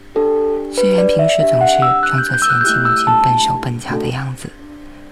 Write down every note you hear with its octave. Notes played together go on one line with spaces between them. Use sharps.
D4 G4 A4
B4
D5
E5
D4 G4 E5
F#5
E6
F#6
G6
G6
E6
F#6
G6
A3 E4 G4 F#6
E6
A5
A3 D4 F#4 A4